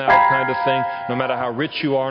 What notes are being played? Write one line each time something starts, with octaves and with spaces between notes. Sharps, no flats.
F5 G5 A#5 B5 G#6 C7